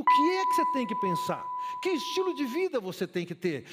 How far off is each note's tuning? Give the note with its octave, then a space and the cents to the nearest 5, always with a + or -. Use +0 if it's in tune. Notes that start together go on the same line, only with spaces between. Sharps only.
B5 +15